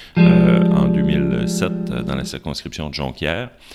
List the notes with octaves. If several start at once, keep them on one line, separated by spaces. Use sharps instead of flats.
F3 G3 G#3